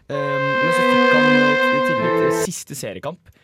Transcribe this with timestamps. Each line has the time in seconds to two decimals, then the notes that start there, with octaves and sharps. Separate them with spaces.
0.15 C5
0.56 B3
1.97 E3 A4